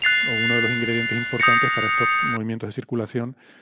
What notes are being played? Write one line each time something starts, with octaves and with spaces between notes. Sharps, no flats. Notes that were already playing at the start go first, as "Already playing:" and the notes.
F#6 A6 C7 F7
D#6 G6 A#6 C#7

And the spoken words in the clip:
o uno de los ingredientes importantes para estos movimientos de circulación